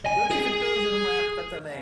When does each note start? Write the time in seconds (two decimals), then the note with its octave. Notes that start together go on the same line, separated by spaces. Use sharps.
0.06 G#5
0.31 G#4